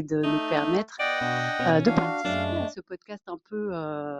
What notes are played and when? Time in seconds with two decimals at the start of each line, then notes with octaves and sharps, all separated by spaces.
0.23 A3 D#4
0.99 B3 F#4 D5 D#5 F#5 G5
1.21 B2 D4
1.59 B2 D#3 C#4
1.86 E3 D4 F#4 F5
2.25 F#2 G#3 A3 D4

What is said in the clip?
de nous permettre de participer à ce podcast un peu